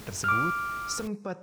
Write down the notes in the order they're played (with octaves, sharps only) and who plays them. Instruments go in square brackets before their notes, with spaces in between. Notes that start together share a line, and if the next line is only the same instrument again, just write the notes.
[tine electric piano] D6 F6